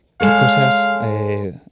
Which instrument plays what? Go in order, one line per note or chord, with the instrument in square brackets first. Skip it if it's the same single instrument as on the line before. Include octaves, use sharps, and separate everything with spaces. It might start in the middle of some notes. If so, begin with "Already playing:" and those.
[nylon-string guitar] G#3 A4 C#5 [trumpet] F5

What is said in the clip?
¿qué cosas eh,